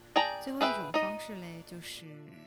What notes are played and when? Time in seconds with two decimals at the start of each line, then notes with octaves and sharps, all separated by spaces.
0.16 G#4 D5 G5 A5 A#5
0.61 G#4 B4 E5 G5
0.94 D#4 D#5